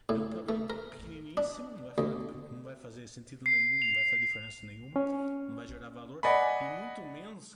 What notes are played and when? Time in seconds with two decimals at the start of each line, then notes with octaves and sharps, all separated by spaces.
0.09 A2
0.49 A3
0.70 A#4
1.37 D4
1.98 D2
3.46 C7
3.82 F7
4.96 C#4
6.23 D5 D#5 F#5 G#5 B5